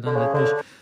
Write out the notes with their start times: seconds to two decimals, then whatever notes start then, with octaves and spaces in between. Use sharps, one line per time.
0.06 D3
0.16 C#3
0.34 D3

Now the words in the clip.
dann halt nicht.